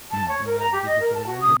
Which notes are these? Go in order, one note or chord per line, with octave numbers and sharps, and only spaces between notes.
A5
C#5
A#4
A#5
G4
D#5
A#4
A5
F#4
D#6